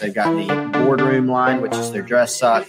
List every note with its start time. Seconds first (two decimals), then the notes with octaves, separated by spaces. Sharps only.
0.25 E3 E4
0.49 D3 D4
0.73 D3 D4
0.98 D3 D4
1.47 C3 C4
1.71 A#2 A#3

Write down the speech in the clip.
They've got the boardroom line, which is their dress sock.